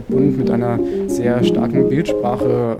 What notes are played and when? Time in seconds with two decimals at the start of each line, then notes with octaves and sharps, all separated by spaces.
0.09 G3 A#3
0.25 C3
0.41 G3 A#3
0.58 G3
0.75 C#4 F4
0.91 G3
1.08 C#4 F4
1.24 A#2
1.40 F3 G#3 D#4 G#4
1.57 A#2
1.74 F3 G#3 D#4 G#4
1.90 G#3
2.07 D#4 G#4 C5
2.23 G#3
2.40 D#4 G#4 C5